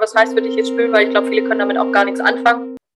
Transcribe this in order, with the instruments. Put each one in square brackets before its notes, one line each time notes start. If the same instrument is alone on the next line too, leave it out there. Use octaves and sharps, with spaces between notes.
[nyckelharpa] C4 A#4